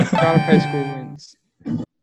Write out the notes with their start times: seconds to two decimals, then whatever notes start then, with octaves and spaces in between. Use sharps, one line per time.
0.15 D3 E5 G5 A5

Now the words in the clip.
God of High School wins.